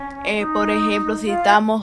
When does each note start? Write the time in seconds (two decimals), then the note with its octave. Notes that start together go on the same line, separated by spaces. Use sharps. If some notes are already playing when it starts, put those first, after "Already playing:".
Already playing: C#4
0.37 D#4
1.25 F4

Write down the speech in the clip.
Eh, por ejemplo, si estamos